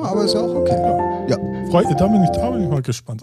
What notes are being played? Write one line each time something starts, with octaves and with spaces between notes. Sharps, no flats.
F3 A4
C5
F3
C5
F2 C5
F5
F3
F5
G3 A5
G3
C2
F3
C2 G5
F5
C2 F5
F5
F2 D5
F3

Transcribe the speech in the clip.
Aber ist ja auch okay. Geil. Ja. Freu, da, bin ich, da bin ich mal gespannt.